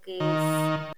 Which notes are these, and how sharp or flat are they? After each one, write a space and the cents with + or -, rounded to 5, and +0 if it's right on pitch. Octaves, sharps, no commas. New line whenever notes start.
D#3 +5